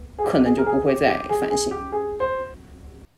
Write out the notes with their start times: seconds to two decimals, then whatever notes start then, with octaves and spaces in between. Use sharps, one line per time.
0.18 G#4
0.24 G4
0.45 G#4
0.58 A#4
0.66 G#4
0.87 G4
1.09 G4
1.29 G#4
1.50 G#4
1.71 G4
1.92 G#4
2.20 C5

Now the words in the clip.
可能就不会再反省。